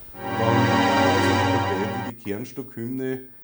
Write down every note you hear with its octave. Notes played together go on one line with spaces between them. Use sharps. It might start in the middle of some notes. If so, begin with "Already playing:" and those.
G2 A#2 C#4 G5 A#5 B5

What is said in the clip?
wenn einer aus einer Partei, die die Kernstockhymne